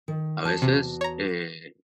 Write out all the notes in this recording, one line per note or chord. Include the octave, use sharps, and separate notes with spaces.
D#3
E2 F#4 A5
C3
C#5 A#5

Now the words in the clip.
A veces eh,